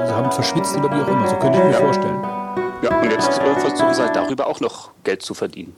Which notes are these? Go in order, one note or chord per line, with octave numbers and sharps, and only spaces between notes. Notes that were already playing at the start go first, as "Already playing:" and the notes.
Already playing: C#4 E4
B3
B3
A#3
G3
G3
A#3
G3
F#3
E3
F#3 G3
G3
B3
F#4
E4
D4
B3 C#4
D4
F#4
E4
D4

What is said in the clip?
sie haben verschwitzt oder wie auch immer. So könnte ich mir Ja. vorstellen. ja, und jetzt äh, versuchen sie halt darüber auch noch Geld zu verdienen.